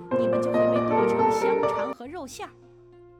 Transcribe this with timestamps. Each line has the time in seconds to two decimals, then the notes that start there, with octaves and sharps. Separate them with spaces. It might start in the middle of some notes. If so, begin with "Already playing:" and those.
Already playing: F3
0.11 A#2 C5
0.33 D5
0.54 A#2 D#5
0.76 D5
0.91 A4
0.98 G3 A#4
1.19 A4
1.41 G3 A#4
1.63 D5